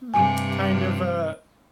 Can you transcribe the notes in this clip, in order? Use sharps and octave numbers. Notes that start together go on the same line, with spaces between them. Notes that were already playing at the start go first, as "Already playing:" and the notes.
G2 C3 G#5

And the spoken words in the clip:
kind of uh,